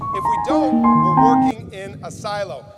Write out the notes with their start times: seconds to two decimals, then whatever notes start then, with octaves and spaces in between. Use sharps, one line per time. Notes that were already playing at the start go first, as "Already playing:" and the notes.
0.01 C#6
0.13 C6
0.25 A#5
0.37 G#5
0.50 D#4 D#5 G5
0.72 A#3
0.83 G#5 C6
0.95 D#3
1.17 C4 G5 A#5